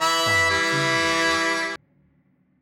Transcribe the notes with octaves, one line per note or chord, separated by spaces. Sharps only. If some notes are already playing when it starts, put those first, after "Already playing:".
E3 E5 B5
E3 G3 E4